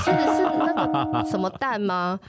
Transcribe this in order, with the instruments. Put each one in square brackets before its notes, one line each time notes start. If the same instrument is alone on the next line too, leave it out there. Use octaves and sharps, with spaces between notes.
[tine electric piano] D#4 F5 F#5